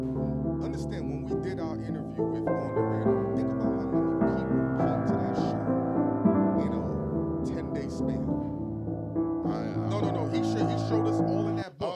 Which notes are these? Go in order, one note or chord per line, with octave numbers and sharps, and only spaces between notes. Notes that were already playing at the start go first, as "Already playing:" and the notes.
Already playing: D2 C3
D2
E3
D2
C3
A1 G4
A2
A1
E3 A4
A1 C5
A2 A4
C2 G4
C3
C2
E3
C2
C3
A1 E4
G2
A1
E3 C4
A1 D4
G2 E4
D4
E4
E1 E4
D2
E3
C3
E1 E4
D2 C4
A1 D4
A2
A1
E3 E4
A1
A2
A1
A2
A1
E3
A1